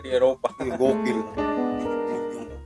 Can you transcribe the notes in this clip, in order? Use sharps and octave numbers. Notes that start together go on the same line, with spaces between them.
G#3 A3
G#3 D4 D5 D#5
B3
A#4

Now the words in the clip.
di Eropa. Gokil. Munyung.